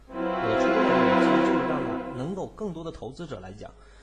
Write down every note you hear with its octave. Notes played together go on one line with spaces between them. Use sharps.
F#3 C4 E4 F4 B4